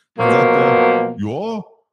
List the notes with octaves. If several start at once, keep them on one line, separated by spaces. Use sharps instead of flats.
B2 F3 F#3 A#3